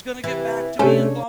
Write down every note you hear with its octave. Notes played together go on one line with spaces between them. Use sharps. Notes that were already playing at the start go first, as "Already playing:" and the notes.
C3 E3 G4 B4
C3 A3 C#4 D4 G#4 A4 C5 C#5